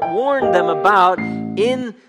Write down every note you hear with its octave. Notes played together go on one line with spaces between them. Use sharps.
E5 G5
A#3 G4 D#5 F5
A1 C7